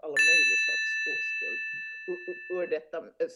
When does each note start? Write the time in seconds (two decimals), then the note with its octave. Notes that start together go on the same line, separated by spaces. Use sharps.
0.17 A6 E7